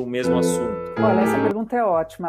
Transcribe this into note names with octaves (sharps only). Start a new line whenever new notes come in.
F2 A4 B4
A2 G#4 A#4
G#4 A#4
G4 A4
C#4 D#4